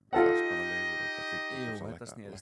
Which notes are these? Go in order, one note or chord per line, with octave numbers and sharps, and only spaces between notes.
D#4 F4 G4 A4 D#5 F#5